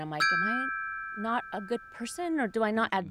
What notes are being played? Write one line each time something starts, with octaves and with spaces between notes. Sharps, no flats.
E6 G6 G#6 D7